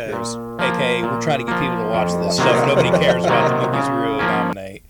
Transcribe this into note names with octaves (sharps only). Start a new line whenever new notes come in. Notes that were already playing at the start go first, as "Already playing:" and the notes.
A#2
F3 A#3
A#2
F3 A#3
F2
C3 D#3 F#3 A#3
F2
C3 D#3 F#3 A#3
C#3
F3 A#3 C#4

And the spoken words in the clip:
Oscars. AKA, we're trying to get people to watch this Watch, stuff. yeah. Nobody cares about the movies we really nominate.